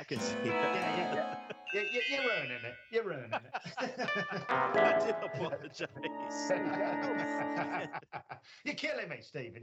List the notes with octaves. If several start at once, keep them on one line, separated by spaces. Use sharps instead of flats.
A#2 A3 B3 C4
D#4 E4 F#5 G#5
A3 C#4 D#4 C5
G6 E7 F7
F7
B6 C7 D#7 F#7 G7
F#6 C#7
D5
C3 A#3 B3
A1 D3 G#4 E5
A2 D4 D#4 G#4 A#5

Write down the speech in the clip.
I can see. Yeah, yeah, yeah. yeah, yeah you're ruining it. You're ruining it. I do apologise. There you go. You're killing me, Stephen.